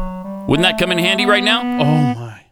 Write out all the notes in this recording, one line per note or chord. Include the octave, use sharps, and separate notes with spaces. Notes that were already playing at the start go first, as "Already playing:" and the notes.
Already playing: F#3
G3
A3
A3
B3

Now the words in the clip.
Wouldn't that come in handy right now? Oh my.